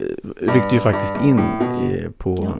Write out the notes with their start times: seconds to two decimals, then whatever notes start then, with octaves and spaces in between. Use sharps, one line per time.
0.48 G2
0.93 G2
1.15 G2
1.37 A2
1.60 B2